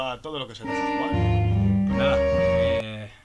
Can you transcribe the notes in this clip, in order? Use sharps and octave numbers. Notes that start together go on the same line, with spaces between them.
C#4 D4 A#4
D#2 G#2 F3 F4
G3
D1 C4 C#4 A#4 C#5
E1 F3 C#4